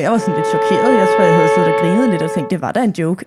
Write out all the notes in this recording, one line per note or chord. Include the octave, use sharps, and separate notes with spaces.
A4 C#5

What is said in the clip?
jeg var sådan lidt chokeret. Jeg tror, jeg havde siddet og grinet lidt og tænkt, det var da en joke.